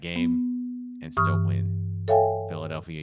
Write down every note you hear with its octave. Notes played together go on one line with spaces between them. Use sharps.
B3
G2 E3 C#6 D#6 F6
A4 C#5 E5 F5 G5 G#5